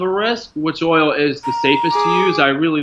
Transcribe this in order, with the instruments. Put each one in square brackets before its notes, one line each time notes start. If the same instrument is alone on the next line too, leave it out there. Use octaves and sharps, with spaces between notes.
[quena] A#5
[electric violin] G#4 D6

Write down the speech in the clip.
a risk. Which oil is the safest to use? I really